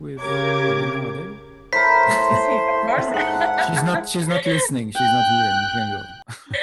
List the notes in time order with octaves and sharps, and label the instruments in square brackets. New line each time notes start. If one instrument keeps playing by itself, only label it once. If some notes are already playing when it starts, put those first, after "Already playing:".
[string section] C#3 G4 A#4 C#5 D6 G#6
[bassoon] A2 [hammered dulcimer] A#4 B5 [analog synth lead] C5 [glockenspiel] B6
[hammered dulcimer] G#2 E5 A5 [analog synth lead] F#5
[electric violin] G5 F#6